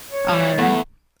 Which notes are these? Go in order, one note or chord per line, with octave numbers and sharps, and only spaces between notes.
C#5
F3 G3
E2 A3 B3